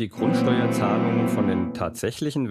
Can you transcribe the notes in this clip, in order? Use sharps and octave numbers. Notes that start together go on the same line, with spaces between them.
A#2 E3 F#3 A3 B3 C4